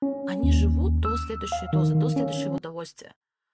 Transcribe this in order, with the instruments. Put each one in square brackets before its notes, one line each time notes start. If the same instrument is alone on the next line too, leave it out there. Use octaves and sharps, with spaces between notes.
[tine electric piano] C#4
D#2
E6
F5
D#3
D#3
C#4